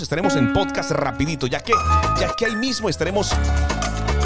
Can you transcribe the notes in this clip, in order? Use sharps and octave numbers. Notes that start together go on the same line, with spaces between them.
C#4
D#6
A6